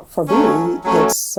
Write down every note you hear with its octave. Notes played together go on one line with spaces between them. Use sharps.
F#3 A3 C#4
F#3 A3 C#4